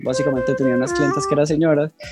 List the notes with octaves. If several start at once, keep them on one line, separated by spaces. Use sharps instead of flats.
C5
C5
C5
F4
G4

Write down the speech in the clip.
Básicamente tenía unas clientas que eran señoras